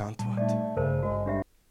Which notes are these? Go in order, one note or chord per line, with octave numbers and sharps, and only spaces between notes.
A#2 G3 A5
A3 D#4 D5
G#1 G2 C#3 A#4 C5 A5
G#3 F#4
G3 D4 G4 E5